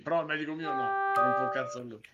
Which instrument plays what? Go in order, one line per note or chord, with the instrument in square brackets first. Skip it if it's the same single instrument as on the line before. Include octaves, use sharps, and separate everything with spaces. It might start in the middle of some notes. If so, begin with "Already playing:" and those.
[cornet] G4
[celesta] D5 D#6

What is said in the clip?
però il medico mio no, rompo il cazzo a lui.